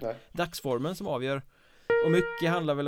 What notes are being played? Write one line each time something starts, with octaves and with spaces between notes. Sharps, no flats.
A#4